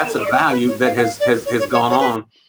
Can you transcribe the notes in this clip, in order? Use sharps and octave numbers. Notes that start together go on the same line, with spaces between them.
D5
C#5
B4
C#5
F5
F#5
F5
D5
C#5
C#5
C#5
C#5
B4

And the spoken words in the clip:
that's a value that has, has, has gone on,